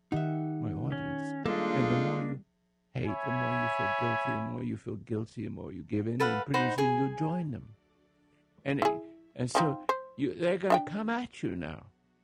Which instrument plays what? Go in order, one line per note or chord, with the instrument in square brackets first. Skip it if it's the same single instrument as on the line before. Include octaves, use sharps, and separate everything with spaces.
[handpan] D#3 G4 F#5 [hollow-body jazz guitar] D#4 E5
[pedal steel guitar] C#4
[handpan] G3 [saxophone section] G#3 D#4 F4 [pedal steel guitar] A#3 D4 [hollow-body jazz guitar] A4
[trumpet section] C#5 E5 G#5 B5
[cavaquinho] A4 B4 F5 F#5
D#4 C5 F#5 B5
G#4 G#5
[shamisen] E4 G#4
F3 C4 D#4
C5
D4 E5 G5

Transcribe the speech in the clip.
my audience, and the more you hate, the more you feel guilty. The more you feel guilty, the more you give in, and pretty soon you'll join them. And it, and so you, they're going to come at you now.